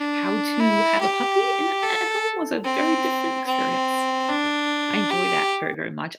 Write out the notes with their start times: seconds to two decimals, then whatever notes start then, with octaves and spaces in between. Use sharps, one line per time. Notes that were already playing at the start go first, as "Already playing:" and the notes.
Already playing: D4
0.60 E4
1.00 G4
1.83 A4
2.64 C4
3.46 C4
4.29 D4
5.10 G4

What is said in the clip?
how to have a puppy in, at home was a very different experience. I enjoy that very very much.